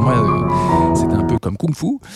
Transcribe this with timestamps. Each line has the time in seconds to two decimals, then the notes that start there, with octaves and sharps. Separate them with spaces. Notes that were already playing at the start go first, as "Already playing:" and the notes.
Already playing: G1 F#2 C#3 F3 B5 C6
0.08 C#6
0.15 F3
0.28 D6
0.42 F#2
0.48 B5
0.69 E2 A#5
0.94 B2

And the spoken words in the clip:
moi euh, c'était un peu comme Kung Fu.